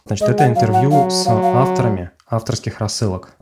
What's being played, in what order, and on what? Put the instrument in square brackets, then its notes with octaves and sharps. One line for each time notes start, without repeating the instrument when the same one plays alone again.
[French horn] G#3 [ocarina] D#5
[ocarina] F#5
[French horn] F#3 [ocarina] F5
[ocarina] F#5
[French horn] F#3 [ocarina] F5
[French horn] F#3 [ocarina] F5
[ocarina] F5